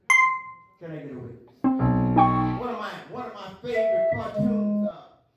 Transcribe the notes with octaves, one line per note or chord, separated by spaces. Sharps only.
C6
C4
B1
D#4 G5 C#6
E5
G#3